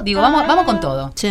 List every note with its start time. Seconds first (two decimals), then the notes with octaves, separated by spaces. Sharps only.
0.15 D4
0.45 E4